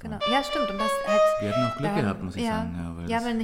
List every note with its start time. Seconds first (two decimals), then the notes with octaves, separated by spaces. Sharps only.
0.21 D5
0.49 D5
0.79 C#5
1.07 D#5
1.51 E5